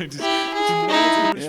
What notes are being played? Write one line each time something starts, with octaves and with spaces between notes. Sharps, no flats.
E4 G4
G#4
D#4 E4